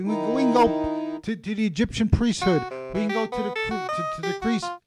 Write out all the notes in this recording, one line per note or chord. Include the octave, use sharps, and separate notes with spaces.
D#3 D#4 E4
F#4
C3
E3
G4
B3
A4
F#4
D#5
G4
F#4
F4